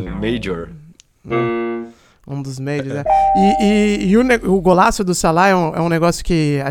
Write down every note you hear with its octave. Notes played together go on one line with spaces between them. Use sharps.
A1
A#2
F1 D#5 G5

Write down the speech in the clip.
um Major. É. Um dos médios, né? E, e, e o, o, golaço do Salah é um, é um, negócio que a